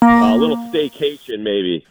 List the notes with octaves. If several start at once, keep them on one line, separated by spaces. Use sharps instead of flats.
A#3